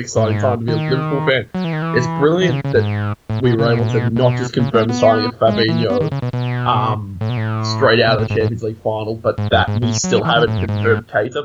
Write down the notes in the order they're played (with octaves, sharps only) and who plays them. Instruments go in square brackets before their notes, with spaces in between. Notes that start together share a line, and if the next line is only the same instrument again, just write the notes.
[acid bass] A2
G#2
D#3
F#3
E3
D#3
E3
E3
B2
C#3
C#3
G#2
A2
B2
C#3
B2
A2
B2
B2
C#3
A3
B3
G#3
E3
B3
D#3
C#3
B2
B2
A2
B2
A2
B2
A2
G#2
G#2
G#2
F#2
G#2
A2
F#3
E3
D#3
A2
F#2
G#2